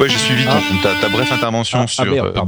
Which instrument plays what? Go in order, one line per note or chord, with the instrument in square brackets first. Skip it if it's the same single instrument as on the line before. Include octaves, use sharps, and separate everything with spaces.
[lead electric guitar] B3
A3
A3
D4
D4